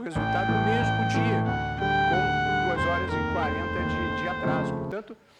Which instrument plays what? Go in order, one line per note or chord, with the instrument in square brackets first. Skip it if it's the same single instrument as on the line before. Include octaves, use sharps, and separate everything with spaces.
[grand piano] A1 [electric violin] G5
[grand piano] A2 E3 A3
A1
A2 E3 A3
[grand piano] D2 [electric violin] F#5
[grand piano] D3 G3 [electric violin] G5
[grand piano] D2 [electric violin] F#5
[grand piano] D3 G3
[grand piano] F1 [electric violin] C5
[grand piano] D#2 D#3 [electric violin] A#4
[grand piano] F1 [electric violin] C5
[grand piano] D#2 D#3
D#2
C#3 F3 A3 C4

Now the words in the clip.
resultado no mesmo dia com 2 horas e 40 de, de atraso. Portanto,